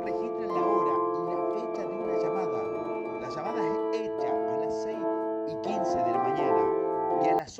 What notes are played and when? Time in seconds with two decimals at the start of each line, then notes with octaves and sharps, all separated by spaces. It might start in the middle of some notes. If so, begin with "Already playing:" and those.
Already playing: F3 A3 E4 D6
0.50 C6
0.55 F3 A3 E4 D6
1.27 F3 A3 E4 D6
1.63 D6
1.74 E6
1.84 D6
1.94 E6
2.00 F3 A3 E4 D6
2.13 E6
2.24 D6
2.34 E6
2.44 D6
2.55 E6
2.65 D6
2.72 A3 E4 E6
2.85 D6
2.95 E6
3.05 D6
3.15 E6
3.26 D6
3.46 A3 E4 B5
4.18 A3 E4 F5
4.91 A3 E4
5.65 F3 C4 E4 E5
5.88 F4
6.14 G4
6.38 F3 C4 E4 A4
7.10 F3 C4 E4